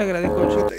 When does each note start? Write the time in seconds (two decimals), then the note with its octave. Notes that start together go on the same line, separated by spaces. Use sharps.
0.24 D#2 G#2
0.42 D#2